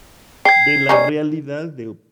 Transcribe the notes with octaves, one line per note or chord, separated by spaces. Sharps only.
G5 G#6 C7
G3 C#4 D#4